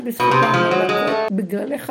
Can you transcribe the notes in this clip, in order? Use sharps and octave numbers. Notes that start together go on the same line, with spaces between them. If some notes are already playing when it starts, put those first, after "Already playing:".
B2
C3
C3
F3
F#3
G#3
A3